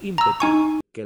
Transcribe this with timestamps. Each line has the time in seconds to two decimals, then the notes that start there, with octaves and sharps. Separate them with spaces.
0.18 A#5 E6
0.40 D#4 G#5 C#6